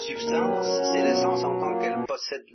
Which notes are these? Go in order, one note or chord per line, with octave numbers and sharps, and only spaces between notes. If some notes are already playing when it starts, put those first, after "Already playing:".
Already playing: G#4 A#4
D#2 A#4
A#4
B4
F#3 A#4
B4
C#4 A#4
F#4
F#3 F4
B3
B2 C#4
F#3
A#3 F4
B2 B3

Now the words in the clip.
substance, c'est l'essence en tant qu'elle possède,